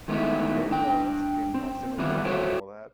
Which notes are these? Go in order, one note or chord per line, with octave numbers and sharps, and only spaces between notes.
D#3 G#3 A3 B3 D#4 E4
D4 G5
C4
D#3 E3 G3 B3 E4 F4
F#4 A4 C5 C#5 E5 G5